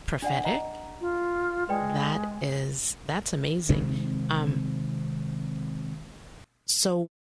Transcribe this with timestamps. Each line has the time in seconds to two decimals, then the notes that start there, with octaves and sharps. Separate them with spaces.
0.22 D4 D5 F#5
0.44 D#5 A#5
1.01 F4
1.69 G#3 B4 D5 G5
3.69 C3 D#3 G#3 C4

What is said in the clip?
prophetic. That is that's amazing. Um, so,